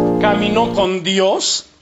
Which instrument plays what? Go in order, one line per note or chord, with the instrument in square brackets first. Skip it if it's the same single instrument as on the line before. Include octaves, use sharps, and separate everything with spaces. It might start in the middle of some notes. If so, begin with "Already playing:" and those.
Already playing: [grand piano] A#2 F3 A#3 D4 G#4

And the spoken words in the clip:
caminó con Dios